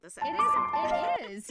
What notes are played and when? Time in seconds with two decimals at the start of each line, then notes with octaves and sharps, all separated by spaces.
0.21 A5
0.39 D6
0.56 C6
0.73 A5
0.83 D#5
0.91 F5